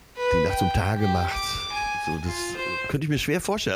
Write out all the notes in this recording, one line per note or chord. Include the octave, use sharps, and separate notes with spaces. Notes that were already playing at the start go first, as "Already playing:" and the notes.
B4
G5
G4
D6
G#5
F4
C5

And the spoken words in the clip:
die Nacht zum Tage macht. So, das könnte ich mir schwer vorstellen.